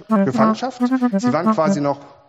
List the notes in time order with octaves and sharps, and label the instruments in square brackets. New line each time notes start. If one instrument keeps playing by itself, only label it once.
[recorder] A3
G3
B3
A3
B3
C4
B3
G3
B3
A3
G3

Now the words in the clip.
Gefangenschaft. Sie waren quasi noch